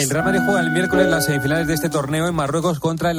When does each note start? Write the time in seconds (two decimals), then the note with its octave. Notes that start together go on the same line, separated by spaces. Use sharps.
0.19 D#3 E3 B3 F#5
0.92 D4 G#4 C#5 D5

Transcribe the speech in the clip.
El Real Madrid juega el miércoles las semifinales de este torneo en Marruecos contra el